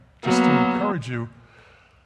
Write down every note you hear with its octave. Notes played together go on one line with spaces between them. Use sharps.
F#3 A#3 B3